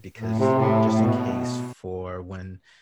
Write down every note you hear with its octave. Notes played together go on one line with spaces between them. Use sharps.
A2
C3
A2
A2
B2